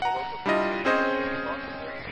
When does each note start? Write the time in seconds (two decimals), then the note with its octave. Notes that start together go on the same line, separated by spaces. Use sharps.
0.02 F#5 A#5
0.46 G3 D4 E4 F4 D#5
0.85 C4 C#4 G#4 C5 C#5 D#5